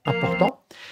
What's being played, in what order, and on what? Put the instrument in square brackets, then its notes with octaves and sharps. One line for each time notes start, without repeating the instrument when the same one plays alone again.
[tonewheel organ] F3 [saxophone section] A#3
[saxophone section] C4
[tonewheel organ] F3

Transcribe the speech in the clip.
important.